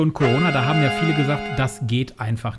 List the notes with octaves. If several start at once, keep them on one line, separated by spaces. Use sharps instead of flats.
G#3 G#4 F5 F#5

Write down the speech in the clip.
und Corona, da haben ja viele gesagt, das geht einfach